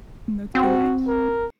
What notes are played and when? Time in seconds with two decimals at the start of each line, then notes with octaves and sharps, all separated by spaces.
0.55 C4 F#4
1.07 A#4